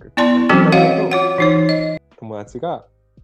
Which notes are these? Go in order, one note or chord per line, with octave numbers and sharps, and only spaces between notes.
B3 E4 D5 A5 C6
E3 F#3 C4 C#4 F#4 A4
F#4 C#5 D#5 F5 F#5
F4 C#5 F#5
E3 D#4 C#5
D#5